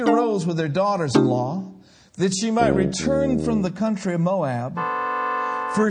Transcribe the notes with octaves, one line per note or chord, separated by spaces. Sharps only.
D4 A#4 F5 A5
A3 C#4 D#4 F4 G4
C#2
D#2
B3 D4 A4 C5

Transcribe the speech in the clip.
arose with her daughters in law, that she might return from the country of Moab for